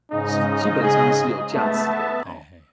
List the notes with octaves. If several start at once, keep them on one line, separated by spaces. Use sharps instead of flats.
G#2 C#3 D#4 D#5
G#4
A3 B3 E5 A5